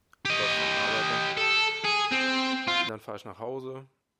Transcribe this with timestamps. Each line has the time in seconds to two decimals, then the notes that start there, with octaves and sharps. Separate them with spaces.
0.25 G4 D#5
1.37 A4
1.85 G#4
2.12 C4
2.68 F4